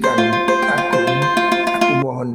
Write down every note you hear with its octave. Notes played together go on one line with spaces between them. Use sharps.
C5
F4
F4
C5
G5
F4
C5
F4
C5
F4
F4
F4
F4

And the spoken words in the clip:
kang agung Aku mohon